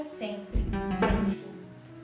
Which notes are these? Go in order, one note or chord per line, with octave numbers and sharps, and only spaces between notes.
A3
A3
G3
F#3
A3
G3